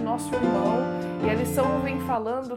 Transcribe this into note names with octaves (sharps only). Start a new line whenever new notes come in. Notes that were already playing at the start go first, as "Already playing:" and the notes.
Already playing: G2 D#3 D4
B3 B4
F3 F4
D4
F3 F4
F2 D3
C4 C5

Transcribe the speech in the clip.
nosso irmão. E a lição vem falando